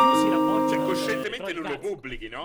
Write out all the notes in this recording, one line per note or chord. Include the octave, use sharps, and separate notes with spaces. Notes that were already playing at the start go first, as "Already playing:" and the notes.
Already playing: C4 A#5 D6
D#3
D#3
C4